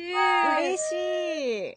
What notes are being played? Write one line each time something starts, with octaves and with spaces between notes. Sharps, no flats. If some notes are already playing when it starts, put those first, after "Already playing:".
G5 A#5 D#6 G#6
D#5